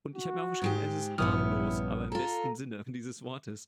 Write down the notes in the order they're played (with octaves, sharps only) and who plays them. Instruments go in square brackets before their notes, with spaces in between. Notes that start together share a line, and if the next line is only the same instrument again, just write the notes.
[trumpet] F#4
[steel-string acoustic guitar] G#2 G#3 G4
[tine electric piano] A#1 D#6 F6 [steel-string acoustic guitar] G2 B3 C#4 [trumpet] E4
[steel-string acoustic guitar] F4 A4 [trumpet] A#5